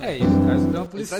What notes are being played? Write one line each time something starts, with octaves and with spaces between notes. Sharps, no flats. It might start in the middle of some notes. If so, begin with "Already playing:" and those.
F#2 E3 G3 A3 C4 D4